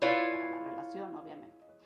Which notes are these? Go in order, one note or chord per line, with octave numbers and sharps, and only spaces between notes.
E4 F4 B4 C#5 D5 F5